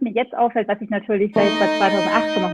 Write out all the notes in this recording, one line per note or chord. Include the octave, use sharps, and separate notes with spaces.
A3 D#4 D#5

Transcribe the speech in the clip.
mir jetzt auffällt, was ich natürlich seit 2018 noch